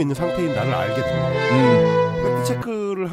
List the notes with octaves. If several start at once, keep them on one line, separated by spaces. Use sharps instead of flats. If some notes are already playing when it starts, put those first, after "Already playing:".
Already playing: B2
C5 E5
C3 E3 C5 E5
C3 E3
A4 C5
A2 E3 B4
B4
B2 B4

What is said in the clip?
있는 상태인 나를 알게 됩니다. 음. fact check를